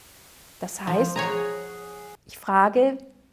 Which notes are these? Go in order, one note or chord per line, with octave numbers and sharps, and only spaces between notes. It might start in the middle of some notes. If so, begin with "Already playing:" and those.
F3
G#4 C#5 F#5 G#5 A#5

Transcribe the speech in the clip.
Das heißt, ich frage,